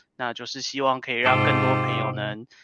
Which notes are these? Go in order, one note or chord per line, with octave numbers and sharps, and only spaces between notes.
G#2 C3 F4 G4 A4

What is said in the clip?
那就是希望可以让更多朋友能